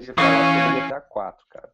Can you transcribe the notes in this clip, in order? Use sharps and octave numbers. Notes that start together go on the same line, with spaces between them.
E3 C#4 F5 C#6 D#6